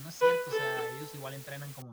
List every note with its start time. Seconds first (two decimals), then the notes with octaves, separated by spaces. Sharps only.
0.21 B4
0.52 A4